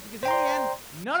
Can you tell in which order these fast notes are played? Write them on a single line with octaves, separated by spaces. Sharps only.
C5 G5 A#5 C6 D5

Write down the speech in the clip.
because in the end, none